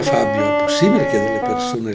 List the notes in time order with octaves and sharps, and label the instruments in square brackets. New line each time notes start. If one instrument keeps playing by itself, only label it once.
[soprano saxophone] C#4
D4
D4
C#4
B3